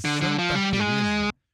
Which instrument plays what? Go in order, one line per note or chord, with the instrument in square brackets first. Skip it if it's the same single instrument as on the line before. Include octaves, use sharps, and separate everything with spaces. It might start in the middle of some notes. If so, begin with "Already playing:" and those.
[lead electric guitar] D3
D3
F3
G3
G3
G#3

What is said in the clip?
Santa Teresa,